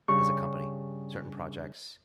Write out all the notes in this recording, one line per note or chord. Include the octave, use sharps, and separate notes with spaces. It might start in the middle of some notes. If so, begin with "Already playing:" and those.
G2 C#3 C#6